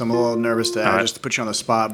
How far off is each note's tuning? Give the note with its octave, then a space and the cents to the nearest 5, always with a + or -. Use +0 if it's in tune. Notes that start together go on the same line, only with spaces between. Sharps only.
F4 +10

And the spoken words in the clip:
I'm a little nervous to right. just to put you on the spot.